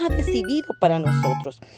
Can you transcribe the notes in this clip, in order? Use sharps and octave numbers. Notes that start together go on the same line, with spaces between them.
G1 D#2 A#6
F#4
F#6
E3
C#3 A#3 E6 F#6
D3 G#5 A5 C#7